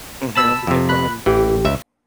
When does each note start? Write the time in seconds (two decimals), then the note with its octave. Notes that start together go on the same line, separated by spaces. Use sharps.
0.35 A5 B5 E6
0.67 F2 C3
0.89 B5 F#6
1.26 A1 E3 G4
1.65 C#2 E5